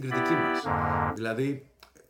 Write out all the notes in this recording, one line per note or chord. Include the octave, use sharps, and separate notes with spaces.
B3 E4 G4 D5 B5
F2 G#2 D3 A#3